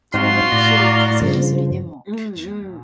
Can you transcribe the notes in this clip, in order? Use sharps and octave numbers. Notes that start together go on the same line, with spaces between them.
G#2 C4 D#4 F4 F#4 C6
A2 D5 A#5
G2 C#3 F3